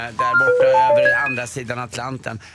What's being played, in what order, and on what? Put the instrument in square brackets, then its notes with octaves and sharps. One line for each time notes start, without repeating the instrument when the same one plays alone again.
[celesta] C6
F6
B4
C5
A5
D5
G#6
D#7